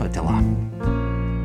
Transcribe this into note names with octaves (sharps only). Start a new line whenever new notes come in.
F2
E2
A2